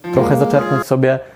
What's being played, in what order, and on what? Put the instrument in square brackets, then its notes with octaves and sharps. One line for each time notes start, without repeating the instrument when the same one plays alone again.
[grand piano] F3
[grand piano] G#3 [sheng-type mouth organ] A#3
[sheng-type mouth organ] F4 G#4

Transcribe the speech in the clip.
trochę zaczerpnąć sobie